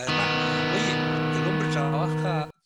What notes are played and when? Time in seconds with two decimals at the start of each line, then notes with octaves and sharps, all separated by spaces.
0.08 D#3 B3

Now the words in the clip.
Además, oye, el hombre trabaja